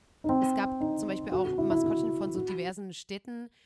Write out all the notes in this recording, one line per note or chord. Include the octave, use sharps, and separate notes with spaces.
D#4
C4
D#4
F#4
F#4
E4
E4
F#4
F#4